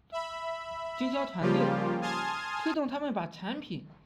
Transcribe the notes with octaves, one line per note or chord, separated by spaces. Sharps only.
E5 B5
C#3 F3 G3 A#3 F4 G4
G#5 A5 C6 D#6 F6 G#6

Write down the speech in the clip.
经销团队，推动他们把产品、